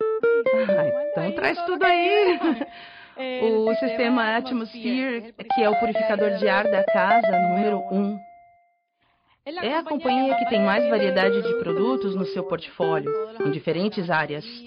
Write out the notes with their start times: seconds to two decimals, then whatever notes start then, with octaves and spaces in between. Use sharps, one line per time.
0.01 A4
0.23 A#4
0.46 C5
0.69 D5
1.83 F5
3.67 E5
5.50 G5
5.67 G5
5.73 F5
5.95 E5
6.19 D5
6.42 C5
6.65 D5
6.77 D5
6.88 E5
7.10 F5
7.24 E5
7.33 F5
10.09 G5
10.32 F5
10.54 E5
10.77 D5
10.99 C5
11.23 A#4
11.45 A#4
11.69 G4
12.82 G4
13.07 A4
13.40 G4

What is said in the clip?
Ah, então traz tudo aí. o sistema Atmosphere, que é o purificador de ar da casa, número um. É a companhia que tem mais variedade de produtos no seu portfólio, em diferentes áreas,